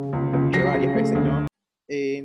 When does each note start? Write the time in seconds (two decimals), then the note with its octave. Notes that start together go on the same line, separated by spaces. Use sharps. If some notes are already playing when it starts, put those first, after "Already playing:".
Already playing: C#3
0.13 C#2
0.33 C#2
0.53 F#3 A#6 C7
0.74 C#3
0.94 A3
1.15 D2